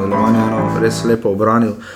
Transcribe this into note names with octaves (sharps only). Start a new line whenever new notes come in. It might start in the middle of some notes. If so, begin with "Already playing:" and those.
Already playing: A1 A2 G3 C6
A1 A2 G3 B5
G5
A1 A2 E3 G3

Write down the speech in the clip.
nadaljevanju, eno res lepo obranil.